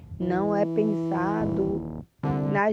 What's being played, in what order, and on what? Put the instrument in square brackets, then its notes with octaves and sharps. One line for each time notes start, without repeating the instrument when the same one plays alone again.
[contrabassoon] E3
[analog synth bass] D#1
[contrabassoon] C2 [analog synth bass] D3